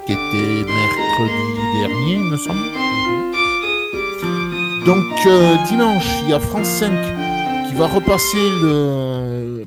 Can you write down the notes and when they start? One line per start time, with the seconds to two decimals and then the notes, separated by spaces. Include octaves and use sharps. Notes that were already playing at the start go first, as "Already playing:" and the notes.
Already playing: G4
0.10 D3 D6
0.39 G3
0.68 D#3 C6
0.98 G#3 A#5
1.27 A#3 C6
1.57 A#3 A#5
1.86 D4 C6
2.16 D4 D6
2.45 D#3 D6
2.75 C4 C6
3.05 F4
3.34 F4 D6
3.63 G#4 D#6
3.93 G3 D6
4.22 F3 D6
4.52 F3 D#6
4.81 A#2 D6
5.11 D#4 A#5
5.40 F3 G#5
5.69 C4 G5
5.99 A#3
6.29 A#3
6.58 F3 F5
6.87 F3 D#5
7.17 D3 G5
7.46 C4
7.75 G3 G5
8.05 G3 C6
8.35 G#4 D6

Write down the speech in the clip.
qui était mercredi dernier, il me semble. Mhm. Donc, euh, dimanche, il y a France 5 qui va repasser le.